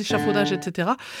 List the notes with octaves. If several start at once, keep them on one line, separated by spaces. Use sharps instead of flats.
D3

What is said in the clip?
échafaudages, etc.